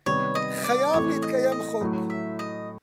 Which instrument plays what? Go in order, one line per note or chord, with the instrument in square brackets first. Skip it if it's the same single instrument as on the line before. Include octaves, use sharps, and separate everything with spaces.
[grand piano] C3 D#3 G3 B3 [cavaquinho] C#5
[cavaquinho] D#5
D5
[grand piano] A2 E3 A3 C4 [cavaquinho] C#5
[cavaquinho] D#5
D#5
[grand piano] A2 F#3 A3
[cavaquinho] E5
D#5